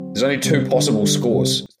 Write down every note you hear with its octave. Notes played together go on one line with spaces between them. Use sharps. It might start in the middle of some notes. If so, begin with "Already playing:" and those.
Already playing: D3 F#3 C4
C4
C3 G3
D3 A4
D3 G3
C3 G3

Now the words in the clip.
there's only two possible scores: